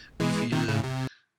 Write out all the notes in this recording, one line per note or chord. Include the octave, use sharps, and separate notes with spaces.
E3 G#3
C3 D#3
A2 C#3
C3